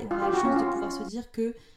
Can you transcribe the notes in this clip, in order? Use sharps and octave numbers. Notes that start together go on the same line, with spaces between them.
F4
G4
F#4
C#4
F4